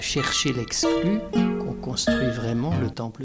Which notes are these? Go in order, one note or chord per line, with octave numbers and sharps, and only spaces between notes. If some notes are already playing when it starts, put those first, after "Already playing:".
D6 E6 B6
E4 A#4 D5
F#3 A#3 G#4
C#2 A#3 D#5 G#6 A6
G2 C3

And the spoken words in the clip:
chercher l'exclu qu'on construit vraiment le temple